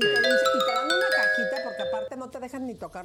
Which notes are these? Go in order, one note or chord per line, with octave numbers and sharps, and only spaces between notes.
G#4 G#6
G#6
C5 E5
F#6
C5 E6
D#6
F#5
E6
C5 F#6
G#6
D#5 F#5 G#6
G#6
C5
E5 A6
C5